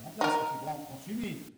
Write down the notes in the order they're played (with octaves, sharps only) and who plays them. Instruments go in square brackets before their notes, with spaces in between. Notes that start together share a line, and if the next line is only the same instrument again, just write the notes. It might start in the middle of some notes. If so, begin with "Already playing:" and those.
[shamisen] D#4 A#4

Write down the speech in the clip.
en place et qui vont continuer.